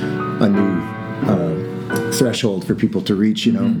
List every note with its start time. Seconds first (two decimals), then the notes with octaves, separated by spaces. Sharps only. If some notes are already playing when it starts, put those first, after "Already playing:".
Already playing: D3 F#3 A3 F#6
0.20 D#6
0.54 A2 A3
1.22 D3 F#3 A#3
1.90 A2 G3 A#3 F#6